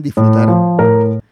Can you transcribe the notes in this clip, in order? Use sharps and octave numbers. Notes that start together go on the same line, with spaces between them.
A2
F3
A2 A#4